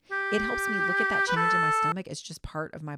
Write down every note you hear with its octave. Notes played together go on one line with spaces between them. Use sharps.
G4
B4
A4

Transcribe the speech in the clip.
it helps me look at that change in my stomach as just part of my